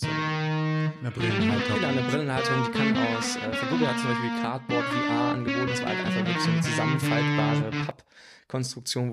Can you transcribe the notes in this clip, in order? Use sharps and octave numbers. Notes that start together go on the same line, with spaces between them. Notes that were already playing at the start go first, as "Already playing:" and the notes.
D#3
F3
G3
A3
A#3
B3
A#3
A3
C4
B3
A#3
B3
C#4
C4
B3
A#3
D4
C#4
D4
C#4
B3
F#3
F#3
F3
D#3
E3
D#3
D3
D3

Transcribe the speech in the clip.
so einem eine Brillenhalterung. Genau, eine Brillenhalterung, die kann aus, äh, für Google hat zum Beispiel Cardboard VR angeboten. Das war halt einfach wirklich so eine zusammenfaltbare Pappkonstruktion,